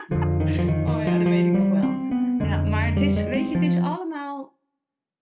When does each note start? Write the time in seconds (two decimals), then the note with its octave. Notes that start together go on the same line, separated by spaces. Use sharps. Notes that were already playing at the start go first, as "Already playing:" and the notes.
0.11 F2 D3 F3
0.40 D#3
0.59 F3
0.68 D#3
0.88 D#3
1.07 F3
1.26 F3
1.54 G3
1.83 C4
2.11 B3
2.40 F2 D3 G#3
2.97 G3
3.16 G#3
3.35 C4
3.55 F3